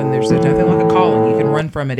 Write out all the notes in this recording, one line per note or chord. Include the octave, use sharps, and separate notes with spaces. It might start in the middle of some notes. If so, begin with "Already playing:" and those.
Already playing: A2 G#3 G#4
E3
E3
G#3
G#4